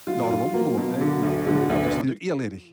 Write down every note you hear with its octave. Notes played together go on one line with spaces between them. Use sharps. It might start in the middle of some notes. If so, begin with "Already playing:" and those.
F#3 F4 F#4
F4
F#3 A#3 F#4
B2
D3
D2
D3 G#3 G#4
F#3 F#4
D2 D4 D5
B3 B4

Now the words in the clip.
daar rondloopt. Hè. Ik vind het, eh, Ja, het is het heel erg.